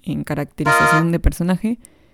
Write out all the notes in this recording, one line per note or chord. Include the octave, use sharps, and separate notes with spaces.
F4 A#4 D#5